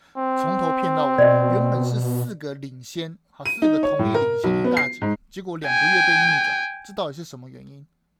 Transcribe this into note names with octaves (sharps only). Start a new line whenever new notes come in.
C4
B2 D5 D#5
D#7
D#4
C#5
A2
A#4
B1
B3
C7
G#2
G5 G#5